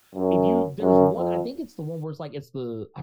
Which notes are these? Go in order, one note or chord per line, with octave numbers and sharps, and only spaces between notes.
F#2
F#2
F2